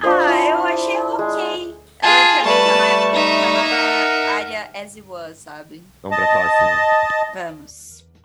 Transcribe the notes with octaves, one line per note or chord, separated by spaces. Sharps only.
D4 F4 C5 D#5
E4
G#3
F4 G#4 G#5 A5
G3 A3 B4 A5 C#6
D#4 E5
A#4 F#5
D#5 A5